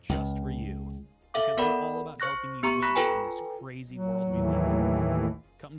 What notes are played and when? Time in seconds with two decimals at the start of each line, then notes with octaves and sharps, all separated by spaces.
0.09 C#2
1.34 A4 E5 F5 D6
1.57 B3 A4 A#4 D5 F#5 B5
2.20 C5 C#6 F#6 A#6
2.63 B3 G4 A#5 C#6
2.82 B5 C#6 F#6 A#6 B6
2.95 F4 A4 B4 G5 G#5
3.90 F#3
4.24 D#2 A2 E3